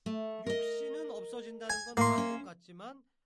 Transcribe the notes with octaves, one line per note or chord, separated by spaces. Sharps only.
A3
A#4 D#5
G#5
A2 A#3 C6
C#4 C5